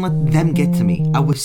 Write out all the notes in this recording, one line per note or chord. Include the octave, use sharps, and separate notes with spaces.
D#3
F3
D#3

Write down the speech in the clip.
let them get to me. I was